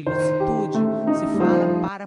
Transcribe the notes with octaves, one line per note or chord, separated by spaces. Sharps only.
D#3 C5
G4
A3
D#4
G3
F3 C5